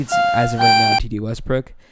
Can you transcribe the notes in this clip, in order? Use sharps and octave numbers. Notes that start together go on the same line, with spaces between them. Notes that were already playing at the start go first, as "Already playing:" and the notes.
F5
G5 D7